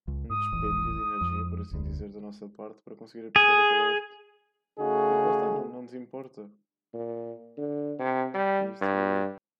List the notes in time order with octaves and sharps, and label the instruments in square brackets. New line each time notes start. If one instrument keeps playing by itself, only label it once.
[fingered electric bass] C#2
[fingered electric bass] G#2 [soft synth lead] D#6
[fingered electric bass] D#1 A1 E3
F2
F1 D2
[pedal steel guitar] G#4
[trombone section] C#3 A3 D#4 F#4 G#4
[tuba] A#2
D3
C3
G3
G2